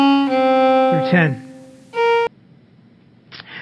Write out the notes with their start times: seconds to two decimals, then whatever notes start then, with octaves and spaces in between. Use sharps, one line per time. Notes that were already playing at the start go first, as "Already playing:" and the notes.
Already playing: C#4
0.29 C4
1.94 A#4